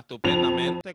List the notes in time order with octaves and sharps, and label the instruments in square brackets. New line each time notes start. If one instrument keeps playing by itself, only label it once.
[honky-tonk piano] F2 F7